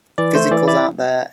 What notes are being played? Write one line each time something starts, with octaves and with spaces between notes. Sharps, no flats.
E3 D5
A3 C5
E3 D5
E4 D5